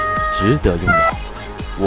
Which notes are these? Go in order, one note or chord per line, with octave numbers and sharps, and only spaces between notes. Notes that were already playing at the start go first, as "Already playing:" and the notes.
Already playing: D#5
F5
E5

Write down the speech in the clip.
值得拥有。